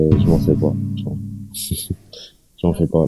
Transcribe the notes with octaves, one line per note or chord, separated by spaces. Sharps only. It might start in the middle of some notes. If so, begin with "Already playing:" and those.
G#2 C#3 G3 A3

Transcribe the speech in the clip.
je m'en fais pas, tu vois. J'en fais pas.